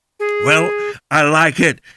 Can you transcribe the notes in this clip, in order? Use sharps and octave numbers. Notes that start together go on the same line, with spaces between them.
G#4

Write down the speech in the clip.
Well, I like it.